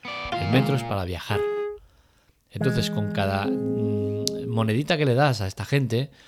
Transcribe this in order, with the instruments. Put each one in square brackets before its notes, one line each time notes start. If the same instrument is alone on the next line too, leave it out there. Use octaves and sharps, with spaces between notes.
[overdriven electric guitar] B3 D5
[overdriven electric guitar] A#2 F5 [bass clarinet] D#3 [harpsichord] F4
[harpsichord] B1 G#3
[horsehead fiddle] G#4
[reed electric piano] E3 [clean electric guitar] G#3
[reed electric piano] C4 [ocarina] G#4